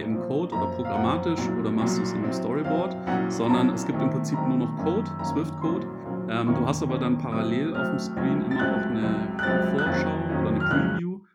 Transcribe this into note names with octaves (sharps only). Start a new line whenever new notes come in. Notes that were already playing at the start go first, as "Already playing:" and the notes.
Already playing: C2 A#2 F3
C2 A#2 F3
F#2 F3 A#3 A#5
F5
F#2 F3 A#3 F#5
C2 A#2 F#3
C2 A#2 F#3
C3 F#3 C4
C3 F#3 C4 F5
C2 A#2 F#3 A#3 C#4 F#5
A#5
C2 A#2 F#3 A#3 C#4 A5
C3 D#3 A3
C3 D#3 A3 A#5
F#2 D#3 A#3 C#4
F#2 D#3 A#3 C#4 A#5
C2 A#2 F#3 A#3 C#4 C6
C2 A#2 F#3 A#3 C#4
F2 D#3 A#3 C#4 C#6
F2 D#3 A#3 C#4
C3 F#3 A3 C4 D#6
C3 F#3 A3 C4 F6
C#2 C3 F#3 A3 C#4
A6
C#2 C3 F#3 A3 C#4 F#6
C#2 C3 F#3 C4
F#6
C#2 C3 F#3 C4 A6
F#6
F2 D#3 F#3 A#3 C#4 A6
F2 D#3 F#3 A#3 C#4
F6
C#2 C#3 F#3 A#3 C#4 F#6